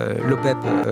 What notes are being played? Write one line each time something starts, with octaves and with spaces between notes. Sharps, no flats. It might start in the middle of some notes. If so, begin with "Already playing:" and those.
A#2 A#4 E5
D4
D3 G#3 A#3 B3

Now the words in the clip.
l'OPEP